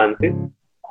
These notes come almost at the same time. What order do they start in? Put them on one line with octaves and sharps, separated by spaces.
G#2 G3 F3 C#3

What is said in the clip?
antes,